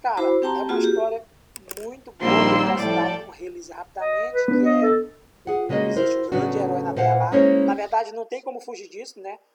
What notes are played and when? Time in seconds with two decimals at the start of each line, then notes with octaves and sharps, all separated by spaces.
0.17 E4 F#4 C5 B5 D6
0.42 C4 G4 G5 A5 A#5 C6
0.69 A#3 F4 F#4 G#4
0.84 G4
2.21 A#1 D#3 G3 A#3 C4 C6 E6
2.78 A2 F3 A4 D5 G5
4.01 D#5
4.33 B4
4.48 B3 D4
4.64 D#5
4.82 A4
5.47 G#4 F#5
5.69 C#3 G#3 A#3 F#4 D#5
5.96 E4 A#4 C5
6.32 A2 C#3 F#3 B3 D4 F#4
6.96 A#2 C5 F5 F#5
7.32 G#3 A#3 C#4 E4 C5 C#5